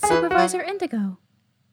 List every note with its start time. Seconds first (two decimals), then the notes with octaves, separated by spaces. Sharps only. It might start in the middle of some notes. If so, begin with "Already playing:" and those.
0.03 G#4
0.10 E3 B4
0.31 F#4
0.37 F#3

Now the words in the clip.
Supervisor Indigo.